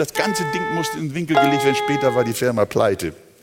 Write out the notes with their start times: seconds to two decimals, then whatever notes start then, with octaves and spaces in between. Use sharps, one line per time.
0.16 A4
1.35 F3 G#4 F5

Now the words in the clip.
das ganze Ding musste in den Winkel gelegt werden. Später war die Firma pleite.